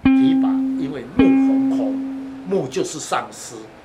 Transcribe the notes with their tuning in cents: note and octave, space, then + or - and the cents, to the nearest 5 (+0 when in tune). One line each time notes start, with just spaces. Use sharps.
C4 +25
C4 +45